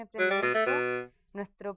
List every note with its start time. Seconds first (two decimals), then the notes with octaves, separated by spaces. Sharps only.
0.18 F#3
0.30 G3
0.42 B2
0.54 A3
0.66 B2